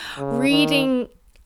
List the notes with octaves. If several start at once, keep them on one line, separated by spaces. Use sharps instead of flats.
C#3
D#3